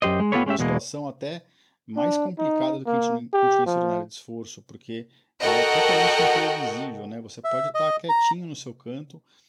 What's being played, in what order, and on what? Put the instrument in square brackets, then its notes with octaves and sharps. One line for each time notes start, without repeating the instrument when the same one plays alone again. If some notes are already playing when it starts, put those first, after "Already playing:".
[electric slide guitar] F#2 G4 C5 D#5
G#3
B3 F4 G4 A4 B4 C#5
G#3 C#4 G4 E5
E2 B2 G#3 A#3
[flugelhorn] D4
D#4
A#3
G4
F3
[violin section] F#4 A4 A#4 D#5 F#5 G5
[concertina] E5
D#5
A#5